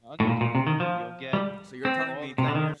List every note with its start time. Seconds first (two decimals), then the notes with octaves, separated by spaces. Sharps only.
0.20 A2
0.27 A#2
0.41 A#2
0.55 C3
0.67 D#3
0.80 F3
1.33 G3
1.85 C4
2.38 C3
2.48 D3
2.55 D#3